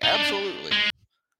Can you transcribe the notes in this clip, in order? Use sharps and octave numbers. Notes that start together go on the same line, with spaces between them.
D#4
D4
G#3